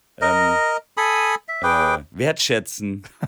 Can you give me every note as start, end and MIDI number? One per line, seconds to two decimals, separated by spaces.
0.21 0.77 70
0.21 0.77 75
0.97 1.35 69
0.97 1.35 80
0.97 1.35 83
0.97 1.35 87
1.48 1.62 76
1.63 1.95 68
1.63 1.95 71
1.63 1.95 79
1.63 1.95 86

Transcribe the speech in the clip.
ähm, äh, wertschätzen,